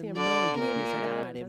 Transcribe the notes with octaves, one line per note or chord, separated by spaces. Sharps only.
D3 D5
A#2 A#4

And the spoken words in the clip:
siempre. No, y yo Ni empiezo a llamar a ¿no?